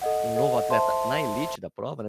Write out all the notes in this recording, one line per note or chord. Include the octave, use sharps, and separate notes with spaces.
A4 D#5 F#5
A4 D#5 F#5
C5 E5 A5 C6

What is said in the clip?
um novo atleta na elite da prova, né?